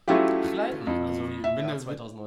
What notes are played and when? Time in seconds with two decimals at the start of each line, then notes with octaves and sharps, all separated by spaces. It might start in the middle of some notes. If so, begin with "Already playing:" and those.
0.08 F#3 A3 C#4 E4 F4 G4
0.87 F2
1.44 E5